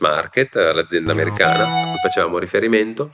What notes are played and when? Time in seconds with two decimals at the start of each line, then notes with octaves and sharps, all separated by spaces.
1.07 G#2
1.44 E3 F#5